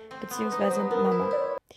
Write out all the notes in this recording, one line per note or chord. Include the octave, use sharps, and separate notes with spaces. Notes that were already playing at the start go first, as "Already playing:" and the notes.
Already playing: A3
C4
B3
B4
D#4
C5
F#3
B4
B3 A#4
E4 A#4
C5
E4 D5
C#5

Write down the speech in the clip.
beziehungsweise Mama.